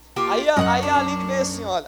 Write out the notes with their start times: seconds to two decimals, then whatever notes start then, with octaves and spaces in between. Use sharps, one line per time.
0.16 A#3 F4 G4
0.57 F#2 D#5 F5 F#5
0.83 D4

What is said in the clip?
Aí a, aí a Aline veio assim, olha.